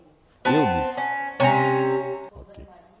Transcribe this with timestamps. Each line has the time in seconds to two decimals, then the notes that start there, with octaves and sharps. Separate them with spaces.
0.45 B3 C4 A5
0.97 C#4
1.40 C3 C#4 C#5 A#5